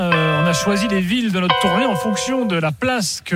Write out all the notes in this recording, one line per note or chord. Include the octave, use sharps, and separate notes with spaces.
C5 D5 E5
B4 C5 F#5 B5 C6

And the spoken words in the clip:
Euh, on a choisi les villes de notre tournée en fonction de la place que